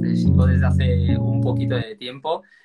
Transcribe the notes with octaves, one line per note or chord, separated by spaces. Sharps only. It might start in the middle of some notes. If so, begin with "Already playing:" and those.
Already playing: A#2 F3 A#3 D#4
F2 C#3 F#3
A#2 G#3 C#4